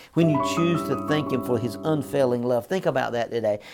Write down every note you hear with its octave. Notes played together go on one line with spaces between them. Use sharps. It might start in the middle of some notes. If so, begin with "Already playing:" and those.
G2 E5
B5
C#4 C#6
G3 D#6
E4 E6
G2 D#6
C#4 C#6
G3 C#6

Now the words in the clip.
When you choose to thank Him for His unfailing love, think about that today.